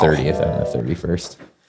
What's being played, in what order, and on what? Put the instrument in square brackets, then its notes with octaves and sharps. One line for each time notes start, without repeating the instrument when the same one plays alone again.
[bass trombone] D2 [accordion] G2 [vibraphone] B4 D#5 F#5 [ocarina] D5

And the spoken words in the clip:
So the 30th and the 31st